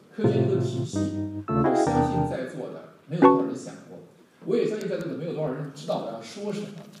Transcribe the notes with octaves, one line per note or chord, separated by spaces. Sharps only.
A2 C3 F4
G2 D#4
D#2 C#3 A3 F4 E6
E4 F#4 G#4 D#5 F5 G5
E2 C3 D4 A#4 G5 A5
C#4 F#4 B4 A5 C#6